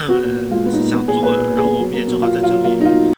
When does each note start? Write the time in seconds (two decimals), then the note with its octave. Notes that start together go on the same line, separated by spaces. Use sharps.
0.08 B3 F#4
0.24 A#2
0.37 A#2
0.51 G#3 F4
0.66 B3
0.73 D#4
0.80 A#2
0.94 B3
1.08 A#2 G#4
1.22 A#2 B4
1.37 A#2
1.50 A#2
1.58 G#4
1.65 B3
1.80 F#3
1.93 A#3
2.08 B2
2.22 B2 F4
2.36 F#3
2.43 F4
2.50 F#3
2.64 A#3 F4
2.79 B2 D#4
2.85 F4
2.93 B2